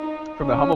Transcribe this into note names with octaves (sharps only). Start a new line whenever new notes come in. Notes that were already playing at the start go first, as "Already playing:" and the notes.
Already playing: D#4
C#4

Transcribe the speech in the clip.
from the humble